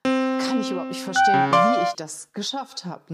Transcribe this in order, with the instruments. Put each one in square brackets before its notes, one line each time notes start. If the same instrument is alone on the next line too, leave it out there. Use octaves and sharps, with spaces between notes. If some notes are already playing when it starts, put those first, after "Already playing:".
[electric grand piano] C4
[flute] G5 [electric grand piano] F#6
[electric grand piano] C#3
[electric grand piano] D5 C6 D6 [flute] F5